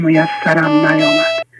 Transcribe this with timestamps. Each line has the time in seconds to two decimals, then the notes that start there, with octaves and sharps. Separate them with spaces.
0.14 G#5
0.62 D4
1.00 E5